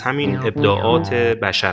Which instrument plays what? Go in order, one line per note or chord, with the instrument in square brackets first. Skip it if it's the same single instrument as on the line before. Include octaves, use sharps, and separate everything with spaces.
[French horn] G2 [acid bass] C3
[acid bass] A2 [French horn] D3
[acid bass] G2
[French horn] E3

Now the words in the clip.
همین ابداعات بشر